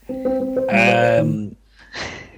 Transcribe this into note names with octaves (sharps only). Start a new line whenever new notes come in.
C4
C4
C4
C5
G3
C5
C5
D#3